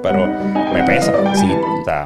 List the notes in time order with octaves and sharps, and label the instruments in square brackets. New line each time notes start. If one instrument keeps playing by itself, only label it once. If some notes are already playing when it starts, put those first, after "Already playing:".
Already playing: [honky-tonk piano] B3
G3 F#5
D#4
G3
D#4 G#5
C4 G5
F#5
E3 F5
E3 D#5
G3 D5
G5
G3 G#5
E3 A5
E3 B5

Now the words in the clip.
pero me pesa. Sí, O sea,